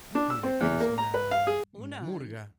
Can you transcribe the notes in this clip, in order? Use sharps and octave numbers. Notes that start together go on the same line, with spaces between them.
D4
E6
C4
E2
A#3
A#5
B4
F5
G#4